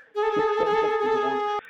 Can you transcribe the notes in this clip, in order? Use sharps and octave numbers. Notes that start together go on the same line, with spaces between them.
G#4
A4
G#4
A4
G#4
A4
G#4
A4
G#4
A4
G#4
A4
G#4